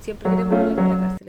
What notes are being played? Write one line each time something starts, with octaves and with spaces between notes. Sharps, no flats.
F#3
A3 C#4 F4
F#3